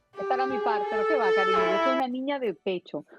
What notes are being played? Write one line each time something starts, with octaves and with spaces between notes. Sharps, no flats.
G4
G#4
A4
A4
E4